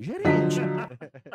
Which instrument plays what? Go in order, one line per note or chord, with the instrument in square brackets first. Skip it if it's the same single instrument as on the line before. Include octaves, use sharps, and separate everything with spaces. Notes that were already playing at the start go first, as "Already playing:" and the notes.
[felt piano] D3 F3 F#3 D#5 B6